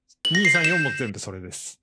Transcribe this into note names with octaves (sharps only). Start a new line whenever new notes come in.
F#7
A#6
C7
G6
E7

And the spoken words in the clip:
2、3、4も全部それです。